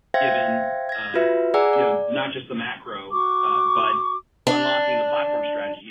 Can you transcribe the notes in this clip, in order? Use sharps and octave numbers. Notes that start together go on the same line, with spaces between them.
C5 E5 F5 G5 G#6 A#6
G#6 A#6
F4 F#4 B4 E5
G#4 D5 F#5 G#5 A#5 E6
D5
F#4 C#6 D6
D4